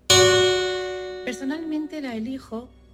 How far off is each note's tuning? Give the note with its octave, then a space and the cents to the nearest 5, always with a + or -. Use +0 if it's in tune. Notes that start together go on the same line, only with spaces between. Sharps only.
F#4 -10 D5 -25 C#6 -40